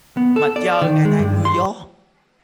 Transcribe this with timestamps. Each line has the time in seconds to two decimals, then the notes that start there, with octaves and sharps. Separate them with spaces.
0.17 B3
0.36 A4
0.56 D5
0.82 D#3
1.05 G#3
1.19 G2
1.45 C6